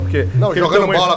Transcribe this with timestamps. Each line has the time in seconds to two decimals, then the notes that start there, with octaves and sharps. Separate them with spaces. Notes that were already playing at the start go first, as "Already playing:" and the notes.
Already playing: F#2
0.34 B2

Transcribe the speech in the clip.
porque. Não, aquele jogando bola